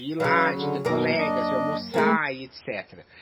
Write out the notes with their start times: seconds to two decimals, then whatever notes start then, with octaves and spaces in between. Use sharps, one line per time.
0.20 C#3 F#3 B4 F5
0.57 D3
0.85 F#2 B2 A#3 A#4
1.18 D4 D#5
1.94 G#3 A3 C4 A#4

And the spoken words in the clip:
ir lá, de ter colegas, de almoçar e etc.